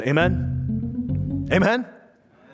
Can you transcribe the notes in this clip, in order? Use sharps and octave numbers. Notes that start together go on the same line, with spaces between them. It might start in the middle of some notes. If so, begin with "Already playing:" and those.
F#1 E2 C3 B3
A3
A#3
B3
G1 F#2 D3 C4
C#4